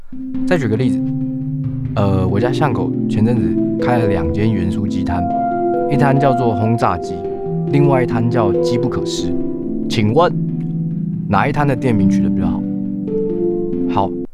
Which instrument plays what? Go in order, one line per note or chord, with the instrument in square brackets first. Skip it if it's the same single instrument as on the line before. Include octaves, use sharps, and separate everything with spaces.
[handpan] C4
C4
C3
C4
D3
C4
D3
B2
B2
D4
F4
G4
C4
A3
A3
E4
E4
B4
B4
D3
A3
C4
C4
F5
F5
F4
B4
B3
F5
B3
B3
G4
G4
G4
E3
F4
F4
B3
F4
B4
G4
E4
C4
D4
A3
D3
D3
E3
B3
E3
G3
B2
B3
D4
B2
G3
B3
B3
D4
F3
A4
F4
B3
C4
C4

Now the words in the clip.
再举个例子，呃，我家巷口前阵子开了两间元酥鸡摊。一摊叫做轰炸机，另外一摊叫机不可失。请问哪一摊的店名取得比较好？好，